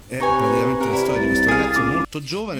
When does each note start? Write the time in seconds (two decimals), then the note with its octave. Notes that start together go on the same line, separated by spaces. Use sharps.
0.20 C3 D#4 B4 C#5 G#5
0.80 C3 A#4 F#5
0.93 E4 D5
1.16 C2 A6
1.48 G#4 F5
1.76 C#2 D6